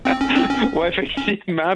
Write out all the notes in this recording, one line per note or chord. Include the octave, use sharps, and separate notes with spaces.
C4
C#4
C4
C#4
C#4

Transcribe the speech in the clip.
oui, effectivement.